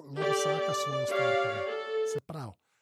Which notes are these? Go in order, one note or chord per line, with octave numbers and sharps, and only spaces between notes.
G4 A4 D5
D5
G4 C#5 D5 F5
A4